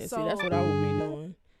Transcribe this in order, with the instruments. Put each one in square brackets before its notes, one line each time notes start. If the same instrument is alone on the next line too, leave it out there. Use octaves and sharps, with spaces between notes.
[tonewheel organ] A5 D6 A6
[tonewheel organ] G2 D3 [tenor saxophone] G#4
[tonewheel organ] D#4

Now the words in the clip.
Yeah, so see, that's what I would be doing.